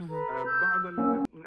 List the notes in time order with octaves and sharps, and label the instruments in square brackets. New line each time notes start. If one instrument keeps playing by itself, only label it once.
[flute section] A4 B4 A#5
E6 G6
E6
[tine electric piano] A#3 C#4